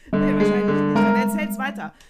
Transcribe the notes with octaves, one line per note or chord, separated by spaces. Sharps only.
D3 G3
G#3
D3
G#3 A#4